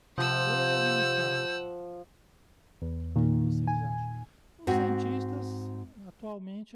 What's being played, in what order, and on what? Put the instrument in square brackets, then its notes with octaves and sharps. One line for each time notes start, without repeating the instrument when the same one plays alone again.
[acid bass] C3 [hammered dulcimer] F3 [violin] F#5 E6 [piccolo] G6
[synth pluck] E2
A#2 D#3
G#5
[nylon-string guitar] G#2 C4 F#4